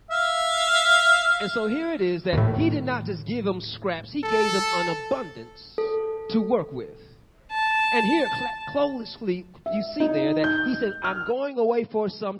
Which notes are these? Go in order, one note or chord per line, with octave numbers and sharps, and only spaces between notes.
E5 F5
D#2 A2
A4
A4
A5
E5
D#4
G6
F6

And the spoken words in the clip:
And so here it is that he did not just give them scraps, he gave them an abundance to work with. And here, cl- closely, you see there that he says, I'm going away for some